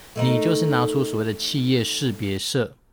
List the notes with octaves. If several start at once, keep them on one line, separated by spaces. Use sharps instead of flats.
A3 D#4 A#4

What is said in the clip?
你就是拿出所谓的企业识别色。